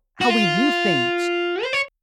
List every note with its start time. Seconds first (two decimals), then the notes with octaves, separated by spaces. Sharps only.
0.21 F#4
0.30 F4
1.63 C5
1.73 C#5